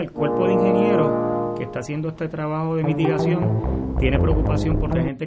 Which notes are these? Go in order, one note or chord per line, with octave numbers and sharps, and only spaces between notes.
A#2 D#3 G#3 A#3 D4
D3
G4
E3
A2
C2
G#1
F2
G#1
G#2
D1
E3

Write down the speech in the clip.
el cuerpo de ingenieros que está haciendo este trabajo de mitigación tiene preocupación porque hay gente